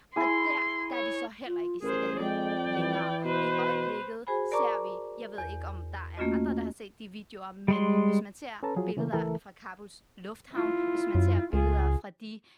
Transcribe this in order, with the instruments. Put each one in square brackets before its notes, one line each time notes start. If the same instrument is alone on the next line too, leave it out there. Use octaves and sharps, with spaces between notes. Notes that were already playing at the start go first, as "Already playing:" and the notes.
[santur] E4 G#4 [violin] C6
[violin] C#5
[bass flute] F4
[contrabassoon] A1 [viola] G#4 C5 [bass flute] A#4
[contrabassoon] F2 [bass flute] G#3 [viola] D5 G5
[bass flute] E3
[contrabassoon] B2 [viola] B4 C5
[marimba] F#4 G#4 C5 G#5 B5
A#4 D5 A5 A#5 C#6 D6
E2
A3 A#3 C#4 F4 F#4 D#5
[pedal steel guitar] G3 G#3 C6
[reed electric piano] C#4 A4 B4 A5 A#5
F3 F#3 F4 G#4
C#3 E3 A3 A#3
C#2 E3 A3 A4 A#4 E5
[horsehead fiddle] E4 F4
[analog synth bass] F#2
[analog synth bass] C#2 [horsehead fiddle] F4 G#4